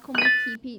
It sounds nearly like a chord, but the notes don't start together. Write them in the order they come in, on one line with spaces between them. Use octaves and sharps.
F#6 D#7 B6 A6